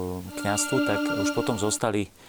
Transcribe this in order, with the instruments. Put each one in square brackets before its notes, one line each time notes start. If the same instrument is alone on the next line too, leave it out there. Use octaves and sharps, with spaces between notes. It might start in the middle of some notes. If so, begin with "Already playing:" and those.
[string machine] D4 F6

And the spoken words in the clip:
kňastvu, tak už potom zostali